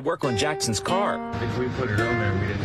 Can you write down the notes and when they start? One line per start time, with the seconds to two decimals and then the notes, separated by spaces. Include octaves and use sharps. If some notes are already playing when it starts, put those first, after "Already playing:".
0.23 G4
0.88 A#3
1.98 F4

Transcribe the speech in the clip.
work on Jackson's car. If we put it on there, we didn't